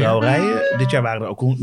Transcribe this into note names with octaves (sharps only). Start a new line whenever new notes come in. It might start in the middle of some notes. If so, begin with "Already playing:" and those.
D4
B3
C#5
G3